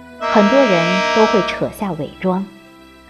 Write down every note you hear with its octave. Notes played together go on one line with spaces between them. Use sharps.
A#3 D#4 E5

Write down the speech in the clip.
很多人都会扯下伪装。